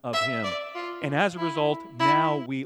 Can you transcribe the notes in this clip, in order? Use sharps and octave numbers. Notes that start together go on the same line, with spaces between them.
E5
D5
F4
E4
E4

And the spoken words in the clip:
of Him. And as a result, now we